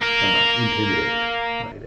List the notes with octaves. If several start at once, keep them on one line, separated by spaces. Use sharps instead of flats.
A#3 A#4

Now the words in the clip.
on my intimidate, right?